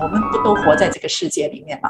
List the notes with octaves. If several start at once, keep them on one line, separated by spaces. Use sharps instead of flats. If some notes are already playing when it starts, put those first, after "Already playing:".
G2 E6
D#6
G3 C#6
B5 D#6
G#1
G6
B3 E6 G#6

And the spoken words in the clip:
我们不都活在这个世界里面吗？